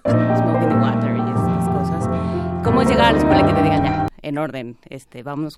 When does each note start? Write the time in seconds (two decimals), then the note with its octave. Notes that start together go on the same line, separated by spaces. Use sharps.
0.05 A#2 F3 A3 C4 D4 D5
0.13 D#4 D#5
0.30 G4 G5
0.54 C5
0.62 A#4
0.70 A#2 G3 A3 A#3 A4
1.19 G4
1.35 F2 C3 D#3 A3 G4
1.67 G4
2.01 F2 C3 F3 A3 C4
2.33 F4
2.65 D2 C3 G3 A3 A#3 A4
2.76 A#3 A#4
2.86 C4 C5
2.98 D4 D5
3.09 D#4 D#5
3.20 D#4 D#5
3.30 G2 D#3 A3 C4 G4 G5
3.88 G5